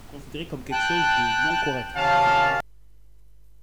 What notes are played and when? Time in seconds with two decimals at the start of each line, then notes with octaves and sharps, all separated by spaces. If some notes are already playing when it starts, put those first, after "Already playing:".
0.72 G5 A5 F#6
1.95 C3 D#3 C#4 F5 A5